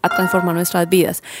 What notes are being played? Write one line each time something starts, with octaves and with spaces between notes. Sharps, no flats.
F6
F5
F6
A#5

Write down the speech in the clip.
a transformar nuestras vidas.